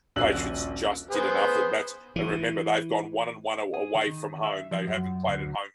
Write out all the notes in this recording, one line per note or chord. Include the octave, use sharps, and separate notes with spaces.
D#1 A#1 F#4 E6 F#6 F#7
B3 G#4 C5
E3
G#4
D#3
E5
F3
F#2
D2